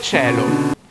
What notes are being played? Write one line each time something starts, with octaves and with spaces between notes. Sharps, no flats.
C#3
B2
B2
D3